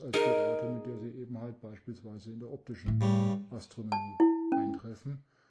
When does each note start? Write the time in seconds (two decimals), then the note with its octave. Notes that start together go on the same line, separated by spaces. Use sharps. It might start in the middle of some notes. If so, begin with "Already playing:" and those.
0.14 D#4 G#4 A#4
2.86 A2 A3
3.01 G2 C#3 G3
3.92 A5
4.20 E4
4.52 C#4